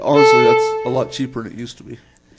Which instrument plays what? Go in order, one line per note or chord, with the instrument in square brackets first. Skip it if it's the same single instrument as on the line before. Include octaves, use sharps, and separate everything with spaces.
[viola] A4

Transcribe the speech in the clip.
honestly, that's a lot cheaper than it used to be.